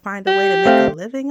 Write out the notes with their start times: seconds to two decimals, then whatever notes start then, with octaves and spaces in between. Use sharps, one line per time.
0.27 G4
0.66 A3 C4 F5